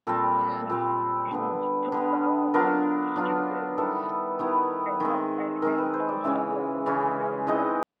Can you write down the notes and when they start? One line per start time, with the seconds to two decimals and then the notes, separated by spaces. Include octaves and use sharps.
0.07 A#2 G3 C4 A4
0.70 A#2 G3 C4
1.31 D3 G3 B3
1.92 D3 G3 B3
2.54 F#3 B3 D4 F4 A#4
3.16 F#3 B3 D4 F4
3.77 D#3 G3 B3 E4 A4
4.39 D#3 G3 B3 E4
5.00 D#3 G#3 C4
5.62 D#3 G#3 C4 A#4
5.78 B4
5.94 C5
6.09 D5
6.24 C#3 E3 G#3 C#4 E5
6.86 C#3 E3 G#3 C#4
7.47 E3 G#3 C4 D#4 D#5